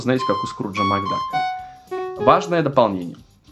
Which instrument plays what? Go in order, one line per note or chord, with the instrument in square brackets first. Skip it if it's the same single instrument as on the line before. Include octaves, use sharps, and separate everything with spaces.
[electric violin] C6
C#6
C6
F#5
F#4
G#4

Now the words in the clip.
знаете, как у Скруджа Макдака. Важное дополнение.